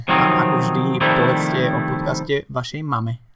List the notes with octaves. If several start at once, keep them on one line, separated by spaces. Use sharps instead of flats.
C3 D#3 F3 F#3 C4 D#4
C3 D#3 F3 G3 A3 E4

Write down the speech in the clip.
A ako vždy, povedzte o podcaste vašej mame.